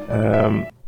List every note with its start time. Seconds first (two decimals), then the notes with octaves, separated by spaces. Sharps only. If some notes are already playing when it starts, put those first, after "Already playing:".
Already playing: G#2 D5
0.10 D5
0.18 G#2
0.33 E5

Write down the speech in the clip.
Um,